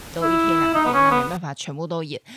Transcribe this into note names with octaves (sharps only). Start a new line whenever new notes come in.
E4
D#4
B3
C#4
B3